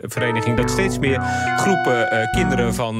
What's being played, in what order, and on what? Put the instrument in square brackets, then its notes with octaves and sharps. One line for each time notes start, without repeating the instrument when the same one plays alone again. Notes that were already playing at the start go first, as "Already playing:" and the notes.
[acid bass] D#4 [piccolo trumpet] A4
[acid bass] G1 [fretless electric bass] B2
[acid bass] F#2 [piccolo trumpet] F#5
[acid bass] F4
[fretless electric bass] A#1 A#2 F#3